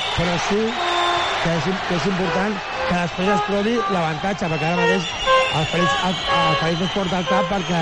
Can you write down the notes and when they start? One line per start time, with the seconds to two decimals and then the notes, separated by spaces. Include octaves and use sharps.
0.75 F4
2.25 B4
2.76 C5
3.26 G#4
3.76 G4
4.76 A#4
5.26 C5
5.76 C#5
6.27 C#5
7.27 C5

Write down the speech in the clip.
però sí que és, que és important que després es trobi l'avantatge, perquè ara mateix el Félix, el, el Félix es porta al cap perquè